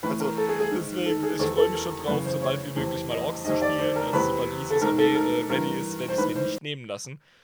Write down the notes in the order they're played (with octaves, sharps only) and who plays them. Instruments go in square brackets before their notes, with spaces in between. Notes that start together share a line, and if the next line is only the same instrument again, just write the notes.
[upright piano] A2 E3 B4
A#4
A4
G#4
G#4
G#2 D#3
A4
G#4
E2 C3 E3 A4
A4
A#4
F#2 C#3 E3 B4
C5
C#5
F2 C3 E3
D#5
F2 C3 D#3 D#5
D5
C5
A#4
E2 C3 E3 B4
A4
G#2 D#3 A#4
A4
A#4
G2 E3 A#4
C5
G#2 E3 B4
C5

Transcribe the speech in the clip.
Also, Deswegen, ich freue mich schon drauf, so bald wie möglich mal Orks zu spielen. Also sobald Lisas Armee äh, ready ist, werde ich es mir nicht nehmen lassen,